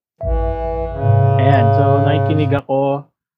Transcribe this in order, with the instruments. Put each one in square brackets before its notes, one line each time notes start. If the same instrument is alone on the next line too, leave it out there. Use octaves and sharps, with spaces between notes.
[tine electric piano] A1 F#2 E5 [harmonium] E3
[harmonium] C#3
[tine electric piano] G#2 C3